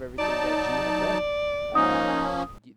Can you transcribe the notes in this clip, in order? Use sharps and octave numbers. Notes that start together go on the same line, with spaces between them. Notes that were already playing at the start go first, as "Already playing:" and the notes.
F#3 D#4 D5 A5
F3 A#3 C#4 D#4 D#6